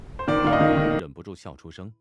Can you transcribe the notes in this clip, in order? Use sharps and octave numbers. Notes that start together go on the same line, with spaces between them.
C5
D#3 D5
D#3 F5
D#5
D#3
D#3